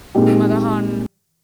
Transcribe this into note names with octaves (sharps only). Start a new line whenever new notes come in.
A#2 G#3 C4 D#4 G4